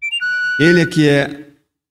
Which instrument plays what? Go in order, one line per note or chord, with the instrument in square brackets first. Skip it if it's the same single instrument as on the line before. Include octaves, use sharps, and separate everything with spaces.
[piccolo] D7
F7
F#6